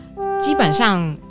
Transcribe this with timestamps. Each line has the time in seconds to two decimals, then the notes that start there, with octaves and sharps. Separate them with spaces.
0.19 G4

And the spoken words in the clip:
基本上。